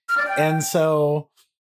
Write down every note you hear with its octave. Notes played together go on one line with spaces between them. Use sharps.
F6
D5
G5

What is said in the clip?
and so